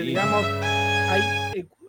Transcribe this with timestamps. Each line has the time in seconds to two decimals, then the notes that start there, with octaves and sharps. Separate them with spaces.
0.15 G2 C#3 E5
0.62 G#5